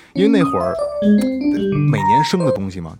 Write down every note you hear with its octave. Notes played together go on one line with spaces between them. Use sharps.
C#4
D#6
E5
D5
G#3
C4
D4
G3
D3
A#5
C5